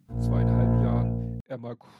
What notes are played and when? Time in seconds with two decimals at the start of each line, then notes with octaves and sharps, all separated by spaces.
0.12 A#1